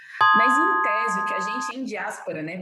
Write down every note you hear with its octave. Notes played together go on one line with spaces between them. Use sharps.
A5 C6 D#6 G#6